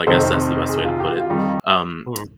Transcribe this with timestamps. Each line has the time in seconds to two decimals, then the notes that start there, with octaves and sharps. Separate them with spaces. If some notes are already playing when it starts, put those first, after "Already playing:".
0.07 F1 F2 C3 D#3 C5
0.69 G#4
0.85 F4
1.00 G4
1.10 F4
1.20 F4
1.30 F2 D#3 G3 D#4